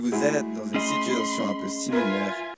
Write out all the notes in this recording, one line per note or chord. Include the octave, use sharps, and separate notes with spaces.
G#3 A3 E4 F#4
C#4 G#4 D#5 B5 C6
F4 A#4 B4 E5 G#5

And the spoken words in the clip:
vous êtes dans une situation un peu similaire,